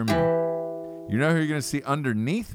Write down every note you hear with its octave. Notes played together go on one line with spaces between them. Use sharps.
E3 G4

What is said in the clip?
of me. You know who you're gonna see underneath